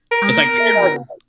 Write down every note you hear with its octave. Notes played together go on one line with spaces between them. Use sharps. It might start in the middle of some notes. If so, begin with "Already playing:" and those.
A#4